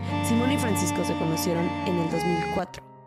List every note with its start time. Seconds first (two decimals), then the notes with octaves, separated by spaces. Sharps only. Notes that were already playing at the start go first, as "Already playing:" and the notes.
Already playing: G2 D3 F3 A#3
0.10 D4
0.96 F#2 D#3 F#3 A#3
1.54 D4
2.11 D#2 D3 F3 G#4